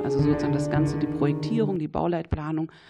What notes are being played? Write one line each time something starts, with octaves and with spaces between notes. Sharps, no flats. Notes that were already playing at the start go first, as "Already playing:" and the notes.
Already playing: D4 G#4
D3
D4
D3 D#3
D#3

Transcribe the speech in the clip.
Also sozusagen das Ganze, die Projektierung, die Bauleitplanung